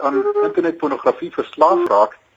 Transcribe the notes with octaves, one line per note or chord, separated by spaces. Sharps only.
G4
G#4
G#4
F4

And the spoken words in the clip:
aan internetpornografie verslaaf raak.